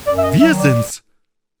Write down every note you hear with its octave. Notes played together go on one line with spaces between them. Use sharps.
F#2 D5
E5
D#5
D#3 F#3 E5
D5